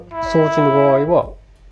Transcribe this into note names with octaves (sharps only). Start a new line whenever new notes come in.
E4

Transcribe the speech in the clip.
掃除の場合は